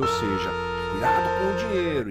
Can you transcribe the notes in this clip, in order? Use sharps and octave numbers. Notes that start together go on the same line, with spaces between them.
F2 A4 A#4 D#6 E6
C5 A5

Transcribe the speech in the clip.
Ou seja, cuidado com o dinheiro.